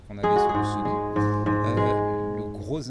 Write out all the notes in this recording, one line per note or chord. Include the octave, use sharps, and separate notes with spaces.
G#3 G#4
F#4
G#4
G#2
G#3
G#2
G#2
G#3